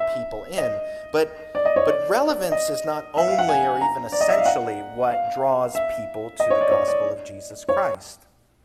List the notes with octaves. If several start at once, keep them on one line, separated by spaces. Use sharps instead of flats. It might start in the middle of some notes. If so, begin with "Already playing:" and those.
Already playing: E5
D#5
D5
D#5
C#5
D5
D#5
E5
F5
F#5
G#5
A#5
D5
D#5
E5
F5
F#5
F5
E5
D#5
C#5
D5
C#5
D5
C#5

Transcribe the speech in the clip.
people in. But, but relevance is not only or even essentially what draws people to the gospel of Jesus Christ.